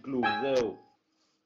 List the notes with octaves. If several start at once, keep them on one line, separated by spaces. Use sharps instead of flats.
G5 G#5 E6